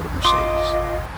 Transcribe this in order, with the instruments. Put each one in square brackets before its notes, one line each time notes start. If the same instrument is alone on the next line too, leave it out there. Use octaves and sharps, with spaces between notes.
[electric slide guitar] F4 [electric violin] D#5 [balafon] C6 [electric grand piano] D6 D#6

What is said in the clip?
to Mercedes?